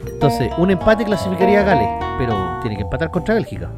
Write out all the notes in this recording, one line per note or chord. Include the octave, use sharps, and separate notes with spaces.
A#3
E4
C#4
E4
A#3
A#3
F#4
F#4